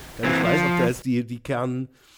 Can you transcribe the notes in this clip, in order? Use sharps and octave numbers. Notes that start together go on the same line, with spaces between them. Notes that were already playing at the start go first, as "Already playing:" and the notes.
E3 C4
F3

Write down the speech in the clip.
gar nicht weiß, ob da jetzt die, die Kern,